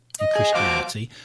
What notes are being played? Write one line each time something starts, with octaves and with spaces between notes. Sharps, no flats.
D#5
G#4
F#4 C5 F5 D6